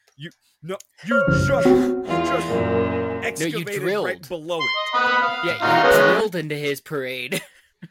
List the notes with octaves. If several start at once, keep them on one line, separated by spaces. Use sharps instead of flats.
C5 C#5 C#6 F6
A#1 F#2 C#3 E3
C#5
C4 F#4
E2 F4
F#2 A#2
C6
D#5
F#5 B5 D#6
F5
D#4 F4 F#4
G#3 B3 C#4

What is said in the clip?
you no you just you just you excavated drilled. right below it Yeah, you drilled into his parade.